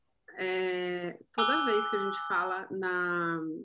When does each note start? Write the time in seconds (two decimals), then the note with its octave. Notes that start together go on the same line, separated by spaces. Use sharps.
1.38 G#5 A#5 D6 E6 F#6 G7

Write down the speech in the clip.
é toda vez que a gente fala na